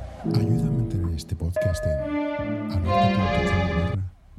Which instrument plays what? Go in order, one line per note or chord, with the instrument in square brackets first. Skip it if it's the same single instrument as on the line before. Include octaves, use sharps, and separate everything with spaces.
[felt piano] A1 A#2 E3 G#3
[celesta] D#5
[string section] D4
A2
G3 F4 C5
C#2 F#2 F3 G#4 D5